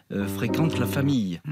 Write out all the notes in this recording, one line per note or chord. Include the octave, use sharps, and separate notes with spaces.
G2
F#3 C4 D#4
G2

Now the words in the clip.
fréquente la famille.